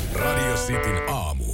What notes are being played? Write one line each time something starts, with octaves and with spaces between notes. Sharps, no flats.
B3 D4
D3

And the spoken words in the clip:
Radio Cityn aamu.